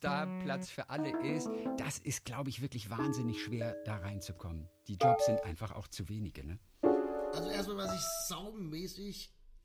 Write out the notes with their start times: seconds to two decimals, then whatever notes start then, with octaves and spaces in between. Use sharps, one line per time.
0.06 F#3
0.98 D#4
1.14 E4
1.29 B3
1.46 A3
1.66 C4
2.99 D#4 G#4
3.61 D5
5.01 A4 F5 G5 A5
5.20 D5
6.83 C#4 D4 F4 F#4 G#4 A4
7.85 E5 E6